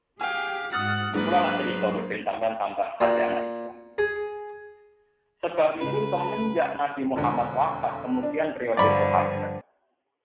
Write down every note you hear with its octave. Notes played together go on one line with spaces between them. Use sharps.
G4 G#4 F5 G5 G#5
G#2 F#4 F#5 D#6 F6 A6
A#1 G#2 F#3 A#3 D4 B4 C5
A#2
G#4
C#2 C#3 B4
E1 F2 D3
D4
G2 D3 F3 D5 B5 C#6 F6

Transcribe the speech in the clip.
Kula nak cerita tentang tambah hajana Islam. Sebab itu semenjak Nabi Muhammad wafat, kemudian periode sahabat,